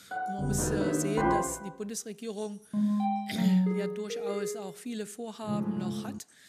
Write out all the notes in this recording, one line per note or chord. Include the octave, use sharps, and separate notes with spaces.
F#5
E1 C#3 G3 B3
D2 G2 D#4
D#2 D4 E5
A#1 C#4 F4 G4 B4 C5
G#3
G5
F#3
G#4
A#4
G#4
G#2 C#3 F3 G#3 A3
G#2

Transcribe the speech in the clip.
Und man muss äh, sehen, dass die Bundesregierung ja durchaus auch viele Vorhaben noch hat,